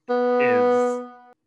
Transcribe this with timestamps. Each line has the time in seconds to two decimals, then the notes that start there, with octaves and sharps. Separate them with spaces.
0.09 B3